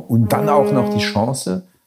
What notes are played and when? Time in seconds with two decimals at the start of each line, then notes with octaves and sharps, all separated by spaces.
0.22 G#3